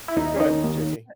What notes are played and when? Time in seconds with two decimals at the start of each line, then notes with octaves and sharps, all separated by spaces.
0.08 E4
0.16 D#2 D#4
0.36 C#4
0.40 D#3 D#4
0.64 D#2